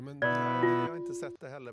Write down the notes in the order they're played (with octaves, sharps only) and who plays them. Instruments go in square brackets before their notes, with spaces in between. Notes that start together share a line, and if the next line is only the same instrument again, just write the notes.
[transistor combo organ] B2 B3 E4 [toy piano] D5
[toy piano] F4